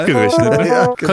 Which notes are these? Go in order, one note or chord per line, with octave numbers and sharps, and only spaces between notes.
B3
E4
A3
B3